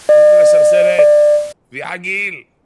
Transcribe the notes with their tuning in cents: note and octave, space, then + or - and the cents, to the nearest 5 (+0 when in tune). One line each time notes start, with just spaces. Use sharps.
D5 +45
D5 +20